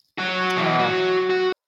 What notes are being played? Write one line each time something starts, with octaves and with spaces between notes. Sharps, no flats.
F#3 F#4
B2 E3
F#3 F#4
F#4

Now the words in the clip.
ää,